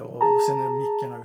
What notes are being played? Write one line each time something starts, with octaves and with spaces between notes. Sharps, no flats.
G#4 A5 A#5